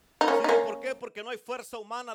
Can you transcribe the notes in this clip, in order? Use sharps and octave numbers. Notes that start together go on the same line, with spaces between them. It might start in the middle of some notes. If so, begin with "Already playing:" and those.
D#4
A#3 C#4
D#4
A#3 C#4